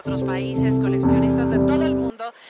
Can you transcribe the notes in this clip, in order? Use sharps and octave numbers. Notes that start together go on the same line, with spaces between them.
C2 C3 A3 A4 D5
G4 C5
A4
C2 C3 A3 A4
A4
G4
E2 C3 G3 A4
E2 C3 G3